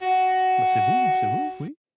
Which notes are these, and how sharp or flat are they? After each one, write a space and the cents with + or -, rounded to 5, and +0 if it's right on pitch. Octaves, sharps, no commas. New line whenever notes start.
F#4 +10